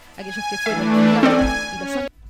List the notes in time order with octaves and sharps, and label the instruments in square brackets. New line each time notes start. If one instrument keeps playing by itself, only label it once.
[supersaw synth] G#5
[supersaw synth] E3 A3 D4 [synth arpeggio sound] E5
[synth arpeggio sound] C4 A4 D5 [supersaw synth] G#5
[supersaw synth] C#4 C#5